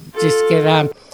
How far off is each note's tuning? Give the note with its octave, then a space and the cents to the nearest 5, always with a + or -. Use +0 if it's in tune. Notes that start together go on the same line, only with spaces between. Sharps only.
F4 +15 A4 +0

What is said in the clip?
just get um,